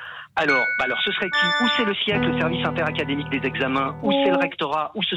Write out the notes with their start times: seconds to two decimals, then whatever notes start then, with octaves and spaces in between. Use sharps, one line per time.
0.49 F#6 C#7
1.33 D4 A6
2.11 D#1 B3
4.04 C#4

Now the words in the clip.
Alors, bah alors, ce serait qui? Ou c'est le siècle, le service interacadémique des examens, ou c'est le rectorat, ou ce